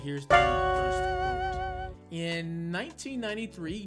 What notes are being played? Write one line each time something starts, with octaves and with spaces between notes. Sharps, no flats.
G#1 D2 F#4 C#5 D5 F5 F#5